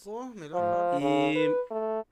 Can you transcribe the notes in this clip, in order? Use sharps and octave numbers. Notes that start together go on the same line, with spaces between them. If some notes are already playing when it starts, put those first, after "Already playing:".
F3
C#3
B4
A3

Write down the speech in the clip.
Pô, melhor fábrica. E